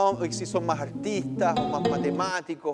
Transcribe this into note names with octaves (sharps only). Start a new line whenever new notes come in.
A#2
G#3
A#2
E3
C#4
C3
A3
B3 F#4
F3
A#3
C#4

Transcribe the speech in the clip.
si son más artistas o más matemáticos